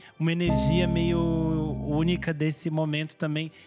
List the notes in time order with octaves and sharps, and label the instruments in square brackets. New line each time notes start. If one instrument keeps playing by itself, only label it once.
[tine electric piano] C2 C3 G#3 C4 D#5 A5